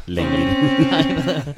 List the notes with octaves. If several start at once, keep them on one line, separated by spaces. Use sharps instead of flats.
C4 C#4